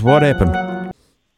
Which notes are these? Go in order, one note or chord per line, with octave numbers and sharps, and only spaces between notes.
G#3 F#5
F#3
F3
F#3
A#3 F#5
F4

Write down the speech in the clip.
What happened?